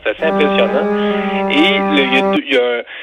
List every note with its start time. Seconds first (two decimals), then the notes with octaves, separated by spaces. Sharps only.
0.20 G3
0.66 G#3
1.10 G3
1.55 G3
2.00 G3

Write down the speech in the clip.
C'est assez impressionnant. Et il y a, y euh,